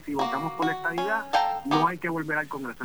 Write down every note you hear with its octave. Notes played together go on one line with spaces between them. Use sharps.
A#3 F#4
F#4
C#4
A4 F5 G5 A5 A#5
B3 G4 G#4 A#4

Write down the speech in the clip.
si votamos por la estadidad, no hay que volver al Congreso.